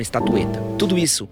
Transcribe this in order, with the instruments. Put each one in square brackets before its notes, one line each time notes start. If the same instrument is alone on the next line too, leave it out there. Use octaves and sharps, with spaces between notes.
[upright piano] A2 G3 A#3 A5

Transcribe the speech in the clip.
estatueta. Tudo isso